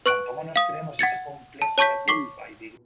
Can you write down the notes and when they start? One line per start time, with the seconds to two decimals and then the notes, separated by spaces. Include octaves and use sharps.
0.06 B4 C#6 F#6 D7
0.56 F5 D#6
0.99 F#5 G#6 A6 C#7
1.62 A5
1.78 C#5 A5 C#6 G6 B6
2.08 C#6 D6 B6 C7